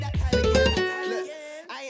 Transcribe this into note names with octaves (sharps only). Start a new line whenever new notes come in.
B4
A4
C5
A#5
F#4